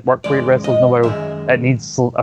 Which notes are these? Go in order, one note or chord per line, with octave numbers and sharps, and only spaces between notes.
F#2 D#3 G#3 D5
D#5
F#2 D#3 G#3 E5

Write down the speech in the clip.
work rate wrestlers in the world, it needs a